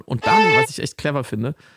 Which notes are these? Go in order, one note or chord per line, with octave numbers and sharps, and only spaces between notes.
A4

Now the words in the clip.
Und dann, was ich echt clever finde,